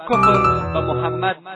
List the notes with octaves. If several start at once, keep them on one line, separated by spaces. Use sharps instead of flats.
C2 D6
E6
B2
D6
E2 E6
E2
B2
B2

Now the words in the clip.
کفر و محمد